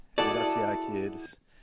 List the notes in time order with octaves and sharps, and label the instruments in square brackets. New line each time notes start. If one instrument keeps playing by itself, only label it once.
[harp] E4 F#4 G#4 [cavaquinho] A4 [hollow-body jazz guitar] D5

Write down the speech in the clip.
desafiar aqui eles,